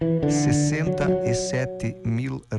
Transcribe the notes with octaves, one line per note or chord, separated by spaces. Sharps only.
E3
D3
F#3
F#3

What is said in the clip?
67 mil